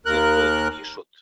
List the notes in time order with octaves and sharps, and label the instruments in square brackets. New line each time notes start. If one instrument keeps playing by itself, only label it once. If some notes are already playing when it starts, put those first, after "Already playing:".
[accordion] D#2 A#4 F#6